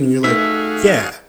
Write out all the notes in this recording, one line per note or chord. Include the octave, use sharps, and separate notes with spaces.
A3 D#4 F#4 G#4 E5 F5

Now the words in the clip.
and you're like, yeah,